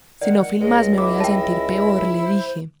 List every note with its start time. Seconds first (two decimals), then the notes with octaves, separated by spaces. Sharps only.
0.22 D#3 D5 F#5
0.60 C#2 G#3 D#5
0.98 E4 D6
1.20 G5 A5
2.20 C5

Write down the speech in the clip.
Si no filmas me voy a sentir peor, le dije.